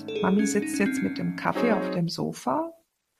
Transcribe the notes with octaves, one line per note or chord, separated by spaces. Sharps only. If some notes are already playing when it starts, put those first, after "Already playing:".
Already playing: G#2 D#3 A3 C#4
A4
G#4
C#4
D#4
C#4
C4
C#4
F#3 C4 D#4 G#4 C#5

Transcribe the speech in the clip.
Mami sitzt jetzt mit dem Kaffee auf dem Sofa